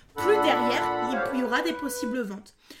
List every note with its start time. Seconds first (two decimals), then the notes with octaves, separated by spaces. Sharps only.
0.17 A#2 D4 A4 F#5 B5
1.12 G4 C5 C#5 F5
1.27 B4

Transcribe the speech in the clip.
plus derrière il y aura des possibles ventes.